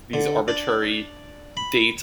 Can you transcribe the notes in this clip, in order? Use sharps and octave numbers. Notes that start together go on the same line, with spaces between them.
D3
D4
B5